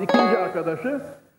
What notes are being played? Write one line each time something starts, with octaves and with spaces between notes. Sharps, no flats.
F#4 G#4 C#5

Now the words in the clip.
ikinci arkadaşı,